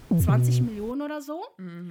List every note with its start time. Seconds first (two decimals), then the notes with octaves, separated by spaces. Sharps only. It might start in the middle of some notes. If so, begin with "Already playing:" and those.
0.11 E3
0.20 E2
0.28 B2